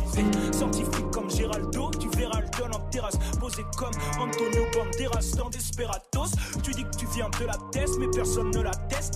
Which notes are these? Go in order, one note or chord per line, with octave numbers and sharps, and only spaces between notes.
D#3 F3 F#3 G#3 D4 D#4
D3
A#4
G2
F#4